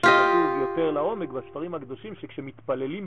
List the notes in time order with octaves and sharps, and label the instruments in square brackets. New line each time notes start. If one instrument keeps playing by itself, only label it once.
[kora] F4 G4 D#5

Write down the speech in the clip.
שכתוב יותר לעומק בספרים הקדושים, שכשמתפללים